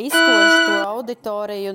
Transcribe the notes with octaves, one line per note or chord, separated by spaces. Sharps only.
E4 F#6